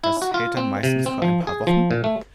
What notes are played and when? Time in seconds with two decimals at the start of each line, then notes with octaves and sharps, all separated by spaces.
0.04 E4
0.22 F#4
0.34 F4
0.57 C4
0.83 C3
1.06 C4
1.22 F3
1.47 G#4
1.67 F3
1.91 A#2
2.04 A3